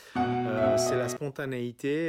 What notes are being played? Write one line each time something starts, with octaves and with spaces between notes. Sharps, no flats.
B2 F#5
E5
B2 F#5
D#5